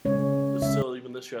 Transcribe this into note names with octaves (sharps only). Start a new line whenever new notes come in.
C#3 G#3 C#4 C#5
C#3 G#3 C#4 E5